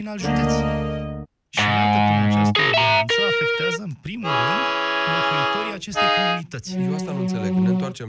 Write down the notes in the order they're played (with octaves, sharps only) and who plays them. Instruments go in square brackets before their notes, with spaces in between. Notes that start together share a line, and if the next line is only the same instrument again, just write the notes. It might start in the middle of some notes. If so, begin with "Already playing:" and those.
[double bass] D2 [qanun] D3 [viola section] A#3 D#5
[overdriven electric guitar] G#2
G#4 A#4
E5 A#5
A#4
[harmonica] E3 C#4 G#4
D#4 G#4 F5
[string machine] F#3
F#3